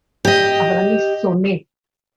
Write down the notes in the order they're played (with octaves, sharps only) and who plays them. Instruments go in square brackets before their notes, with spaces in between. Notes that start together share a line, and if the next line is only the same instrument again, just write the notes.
[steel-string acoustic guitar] G4 D#5